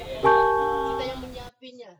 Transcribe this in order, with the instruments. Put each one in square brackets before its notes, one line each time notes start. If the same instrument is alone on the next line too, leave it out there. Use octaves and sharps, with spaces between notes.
[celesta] G4 A#4 G#5 A5 C#6 G6